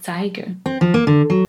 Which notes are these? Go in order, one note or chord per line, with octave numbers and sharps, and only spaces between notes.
C4
F3
A#3
D3
F#3